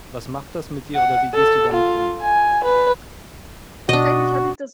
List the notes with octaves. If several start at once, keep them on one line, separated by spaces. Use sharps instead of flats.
F#5
A4
F4
G#5
B4
B2 D4 F#4 D#5